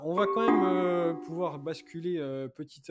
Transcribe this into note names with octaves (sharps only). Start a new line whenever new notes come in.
G4
D4 F4 F#4 F#5 D#6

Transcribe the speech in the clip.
on va quand même euh, pouvoir basculer petit